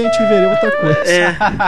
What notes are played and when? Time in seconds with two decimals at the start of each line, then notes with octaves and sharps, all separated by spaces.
0.05 E5
0.65 C#5
0.74 D5